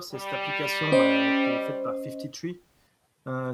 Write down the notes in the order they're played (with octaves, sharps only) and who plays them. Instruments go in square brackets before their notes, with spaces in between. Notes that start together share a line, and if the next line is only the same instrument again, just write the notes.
[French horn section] G3
[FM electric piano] C#4 C5 D#5